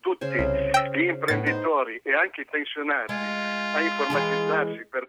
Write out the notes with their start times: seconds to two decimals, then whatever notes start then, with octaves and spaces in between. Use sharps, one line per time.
0.21 C#3 C5 G#5
0.39 C2
0.74 G5 E6
1.28 A2 B3 A6
1.46 D#4 C5 D#5
3.09 G#3 F4
4.10 E3 G#3 G#4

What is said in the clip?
tutti gli imprenditori e anche i pensionati a informatizzarsi per